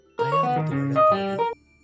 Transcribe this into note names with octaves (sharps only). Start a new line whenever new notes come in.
A#4
C#5
B3
D#3
C#3
D#5
G3
A#4